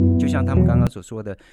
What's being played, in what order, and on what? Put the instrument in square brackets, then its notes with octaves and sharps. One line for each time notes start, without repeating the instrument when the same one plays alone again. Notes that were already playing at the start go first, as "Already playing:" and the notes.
Already playing: [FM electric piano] F#2 F#3 B3 E4
E2 B2 F#3